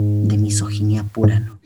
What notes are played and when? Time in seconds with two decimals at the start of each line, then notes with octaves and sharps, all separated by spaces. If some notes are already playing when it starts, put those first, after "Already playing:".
Already playing: G#2
1.24 A2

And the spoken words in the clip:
de misoginia pura, ¿no?